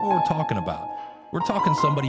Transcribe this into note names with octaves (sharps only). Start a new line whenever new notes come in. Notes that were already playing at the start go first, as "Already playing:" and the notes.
Already playing: A5
G#5
A#5
B5
C6